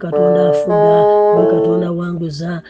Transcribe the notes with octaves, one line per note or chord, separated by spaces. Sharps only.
D3
G#3
A2